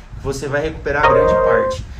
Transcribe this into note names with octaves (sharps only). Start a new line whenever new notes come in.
A#4 C5 C#5 D#5